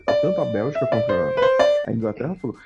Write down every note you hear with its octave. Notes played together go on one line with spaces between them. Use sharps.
D5
E5
D5
C5
B4
C5
D5